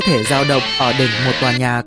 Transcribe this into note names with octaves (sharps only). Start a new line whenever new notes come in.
C5
D2
D5
A2
A4
B2
G#3
F2
D#2
D4